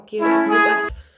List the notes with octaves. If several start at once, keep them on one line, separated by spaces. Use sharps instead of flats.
A3 C#4 E4
G#4